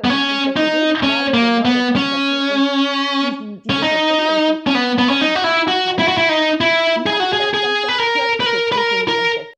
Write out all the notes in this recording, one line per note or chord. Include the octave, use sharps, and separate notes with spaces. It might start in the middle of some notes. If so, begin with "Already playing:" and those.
B3
C#4
D#4
C#4
A#3
B3
C#4
C#4
D#4
C#4
B3
B3
C#4
D#4
F#4
E4
F#4
E4
F#4
E4
D#4
E4
G#4
F#4
G#4
G#4
B4
A#4
B4
A#4
B4
A#4
A#4